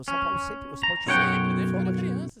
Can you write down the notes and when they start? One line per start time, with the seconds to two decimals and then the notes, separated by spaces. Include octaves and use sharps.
0.08 C#4
0.83 A#5
1.07 B1 F#2 C#5 F#5 G5